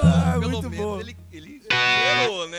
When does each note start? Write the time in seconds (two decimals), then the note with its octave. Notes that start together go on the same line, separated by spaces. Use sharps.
0.02 F2 E3 F3
1.71 F#4 B4